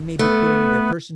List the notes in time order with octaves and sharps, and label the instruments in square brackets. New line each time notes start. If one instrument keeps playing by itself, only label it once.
[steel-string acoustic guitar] A3 [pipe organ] B3 B4